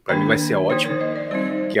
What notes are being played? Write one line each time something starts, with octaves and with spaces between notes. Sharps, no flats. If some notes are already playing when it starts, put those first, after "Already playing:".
D#3 A#3 D4 A#4
F3 A#3 D#4 C5
A#4
D#5
D5
G3 C4 D#4 C5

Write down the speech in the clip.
para mim vai ser ótimo. Que